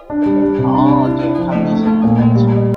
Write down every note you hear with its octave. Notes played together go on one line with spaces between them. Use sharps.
D4
G3
G3
C3
D4
D4
E4
E4
F3
A3
A3
A3
A#2
A#2
G3